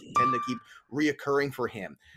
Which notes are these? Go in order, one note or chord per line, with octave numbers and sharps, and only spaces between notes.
D6